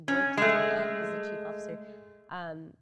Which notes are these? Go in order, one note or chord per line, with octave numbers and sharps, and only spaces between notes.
C#4
G#3 A3